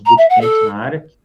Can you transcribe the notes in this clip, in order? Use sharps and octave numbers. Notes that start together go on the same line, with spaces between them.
A#5
E5
F#5
A4